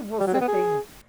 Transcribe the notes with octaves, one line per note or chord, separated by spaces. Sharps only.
G3
F#3
C4
B3
G#4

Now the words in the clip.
você tem